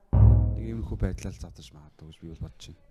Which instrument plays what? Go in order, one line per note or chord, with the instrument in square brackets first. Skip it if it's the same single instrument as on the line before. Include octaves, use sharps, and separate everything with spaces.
[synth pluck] B1 G#2